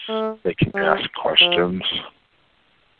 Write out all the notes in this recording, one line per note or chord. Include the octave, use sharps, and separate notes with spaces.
A3
G3
F3